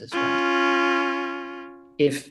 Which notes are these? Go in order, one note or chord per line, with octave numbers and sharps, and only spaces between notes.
C#4 F4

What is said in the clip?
is right. If